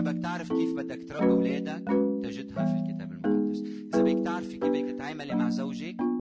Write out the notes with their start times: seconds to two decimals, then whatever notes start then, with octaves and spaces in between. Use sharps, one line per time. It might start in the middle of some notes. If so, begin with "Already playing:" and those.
Already playing: F3 A#3 D#4
0.50 C4 E4 A4
1.19 F#3 A3 C#4 F#4 B4
1.87 G#3 C#4 F#4 B4
2.56 E3 G3 B3
3.24 G#3 B3 D#4 G#4
3.93 G3 B3 E4 G#4 B4
4.61 B3 D4 G4 B4
5.30 F#3 A#3 D4
5.99 B3 D4 F4